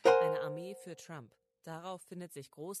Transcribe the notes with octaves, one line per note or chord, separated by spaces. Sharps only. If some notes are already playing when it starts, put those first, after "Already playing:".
A#4 C5 F#5 G#5 C6